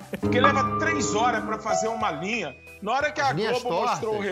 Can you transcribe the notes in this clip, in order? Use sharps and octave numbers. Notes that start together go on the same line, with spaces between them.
D2 G#2
D6
E5 F#5
D#7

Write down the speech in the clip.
Porque leva três horas pra fazer uma linha. Na hora que a As linhas Globo mostrou o tortas.